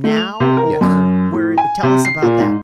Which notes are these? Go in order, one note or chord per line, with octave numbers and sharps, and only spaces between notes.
A3
F7
C3
A#4
F#2
A2
G#5
C3
C7
A#2
G#2